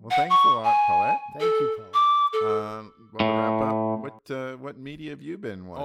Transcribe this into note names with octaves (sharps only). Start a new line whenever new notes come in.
F#5
C#6
G#5
A4
D6
A4
A2